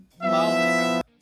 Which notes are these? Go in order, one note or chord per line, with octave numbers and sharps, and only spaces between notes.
F3 B3 E4 E5